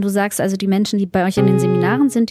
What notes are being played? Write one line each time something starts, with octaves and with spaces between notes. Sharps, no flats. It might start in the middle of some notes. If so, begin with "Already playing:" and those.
C3 G#4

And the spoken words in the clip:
du sagst, also die Menschen, die bei euch in den Seminaren sind,